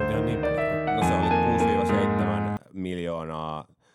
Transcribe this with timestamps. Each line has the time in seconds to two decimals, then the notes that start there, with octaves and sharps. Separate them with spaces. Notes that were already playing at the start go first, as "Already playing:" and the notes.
Already playing: D2 C5
0.14 D#3
0.43 D#3 D5
0.58 E5
0.72 D#3
0.87 F#5
1.01 F2 G#5
1.23 A5
1.31 A#3 G#5
1.60 A#3 G#5
1.89 G#2
2.19 G#2